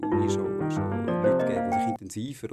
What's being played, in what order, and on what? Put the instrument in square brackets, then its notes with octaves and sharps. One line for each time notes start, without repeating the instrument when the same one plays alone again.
[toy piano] D#4
[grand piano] G2 [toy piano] F4
[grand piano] G3
G3
D#3
G2
A#3
[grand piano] F3 [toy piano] D5
[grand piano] C3 [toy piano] C5
[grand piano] A#3 [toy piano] D#5
[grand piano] A#3 [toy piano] F5
[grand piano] A#3 [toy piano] G5